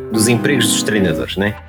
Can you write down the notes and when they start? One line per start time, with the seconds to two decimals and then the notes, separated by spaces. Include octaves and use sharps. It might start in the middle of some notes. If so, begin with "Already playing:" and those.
Already playing: C3
0.14 A#2 G3
0.34 A#2 D#4
0.55 A#2 C4
0.76 D#4
0.96 C#5